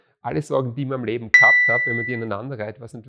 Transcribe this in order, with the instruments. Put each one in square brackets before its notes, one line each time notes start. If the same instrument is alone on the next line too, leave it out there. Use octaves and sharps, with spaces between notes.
[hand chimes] B6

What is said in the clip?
Alle Sorgen, die man im Leben gehabt hat, wenn man die ineinander reiht, weiß nicht,